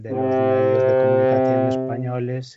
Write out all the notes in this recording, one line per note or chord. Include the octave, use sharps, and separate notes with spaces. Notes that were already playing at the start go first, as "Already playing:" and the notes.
C3 C4